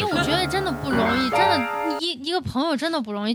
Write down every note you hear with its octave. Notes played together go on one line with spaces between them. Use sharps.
D2 C#3 D#4 F6
C2 F#2 G3 G4 F#6
E6 F#6 G6 C7 C#7
G#4 D5 F5 A5 A#5 D7